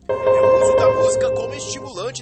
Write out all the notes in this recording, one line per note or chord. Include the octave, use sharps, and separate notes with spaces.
C5
C5
C5
C5
C5